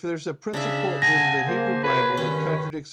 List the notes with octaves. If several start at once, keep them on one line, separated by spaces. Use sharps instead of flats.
C#3 D4 E5
F#5 G#5 A5 A#6
A#3 C5
F4 A#4 B4 C#5
G2 D#3 C#4 B4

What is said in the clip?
there's a principle in the Hebrew Bible that contradicts